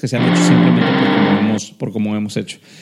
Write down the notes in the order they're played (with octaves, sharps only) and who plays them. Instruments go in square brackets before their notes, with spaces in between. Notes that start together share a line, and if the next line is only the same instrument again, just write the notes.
[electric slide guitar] C3 F3 D4 G4
D3 G3 C4 A#4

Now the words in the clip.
que se han hecho simplemente por cómo hemos, por cómo hemos hecho.